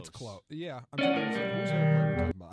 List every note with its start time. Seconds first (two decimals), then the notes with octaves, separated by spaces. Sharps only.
0.99 C#4 D5 F#5
1.14 A2 A#4
1.34 B1 G3
1.68 D#3
2.15 E2